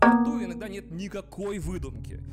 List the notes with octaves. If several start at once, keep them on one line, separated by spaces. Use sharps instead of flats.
A#3 B3